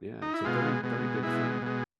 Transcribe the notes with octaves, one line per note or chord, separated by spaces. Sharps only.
D#4
E4
B2 G#3 F4
B2 G#3
B2 G#3 E4
B2 G#3